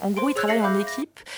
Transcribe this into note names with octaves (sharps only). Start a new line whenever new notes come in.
C5 C6 D7
G#4 C#5 E6 F#6 G#6 F7
E5 A#6 C7 C#7 F#7
F5 B5 D6 G6
A#6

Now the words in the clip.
En gros, ils travaillent en équipe